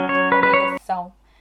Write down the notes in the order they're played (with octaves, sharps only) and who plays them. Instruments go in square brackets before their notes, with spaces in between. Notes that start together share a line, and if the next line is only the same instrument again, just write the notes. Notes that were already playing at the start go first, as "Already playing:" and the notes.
Already playing: [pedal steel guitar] F#3 C#4
C#5
B4
B4
C#5